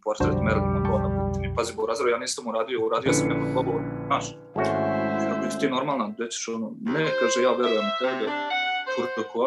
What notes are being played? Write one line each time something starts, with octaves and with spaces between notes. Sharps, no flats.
B1 F2 D3 G3 D4 F#4 C5
G5 A5 C#6
A#1 D3 C#4 E4 B4 C#7
G#1 G#3 A3 C#4 E4 F#4 C5 E5
D#2
C5
E5
C3
D4
F#5
C5